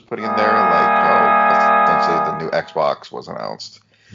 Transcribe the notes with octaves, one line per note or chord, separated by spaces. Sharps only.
G3 A#3 E5 G#5 D#6